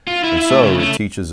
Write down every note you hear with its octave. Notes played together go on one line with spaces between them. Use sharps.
F4
E4
E4
A3
C#3
A3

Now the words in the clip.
And so it teaches